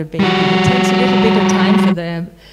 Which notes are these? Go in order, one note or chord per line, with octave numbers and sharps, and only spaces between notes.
G3 F#4